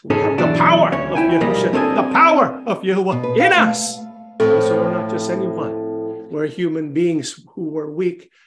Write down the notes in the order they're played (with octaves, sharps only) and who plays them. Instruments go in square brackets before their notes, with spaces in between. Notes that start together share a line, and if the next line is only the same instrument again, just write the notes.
[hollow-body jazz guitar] G#2 C#4 G#4 A4
B1 B2 E3 F#3 D4
D2 C#4 C#5
E4 G5 G#5
D2 B2 F3 G3 A#3 D#5
C4 D4 A4 C#5 D#5 G#5
[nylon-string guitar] B2
B4
F5
A3
[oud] A2 F3 [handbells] C4 [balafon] A4